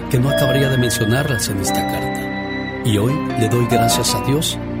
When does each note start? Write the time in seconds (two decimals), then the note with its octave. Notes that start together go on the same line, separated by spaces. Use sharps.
0.28 D5 E5 G#6
0.56 A#3 D#5
1.67 D4 D5 G5 B6
3.09 C5
3.30 F4
3.51 C5
3.71 F5
3.90 B2
4.08 B3